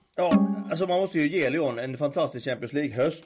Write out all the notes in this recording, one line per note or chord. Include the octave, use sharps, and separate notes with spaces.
G3 G#3 C#4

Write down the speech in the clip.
Ja, alltså man måste ju ge Lyon en fantastisk Champions League-höst.